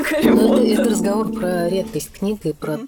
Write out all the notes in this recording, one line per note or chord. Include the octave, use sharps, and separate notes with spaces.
A3 B3 D4 F#4 A4 A#4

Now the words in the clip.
Ну, это, это разговор про редкость книг и про mm-hmm.